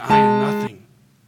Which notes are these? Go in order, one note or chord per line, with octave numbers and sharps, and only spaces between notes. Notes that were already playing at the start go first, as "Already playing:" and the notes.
G#3 A5